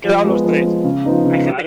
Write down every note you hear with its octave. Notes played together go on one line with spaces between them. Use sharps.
F3
G#3 B3
F3
G#3 B3
C#3
F3 B3 D#4
C#3